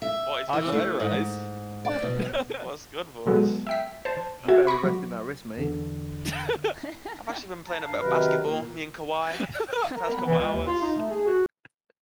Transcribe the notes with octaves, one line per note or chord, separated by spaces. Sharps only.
E5
E3
A3
G#2
D5
B2
B2 F#3 G#3 B3 A4
E5 G5 B6
C5 A5
F#4 E5 G#6
B5 C#6 D6 A#6
F#3
E2 D3
A5 A#5
G2 F5
C3 D#3 F#3 A#4 B4
A#2 A#3
A#4
B3
E3
C#2
D#2
F4
D#4
A3
G#4
F#4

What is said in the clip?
what is Archie- good? Hi, Rise. What's good, boys? You better be resting that wrist, mate. I've actually been playing a bit of basketball. Me and Kawhi, the past couple hours.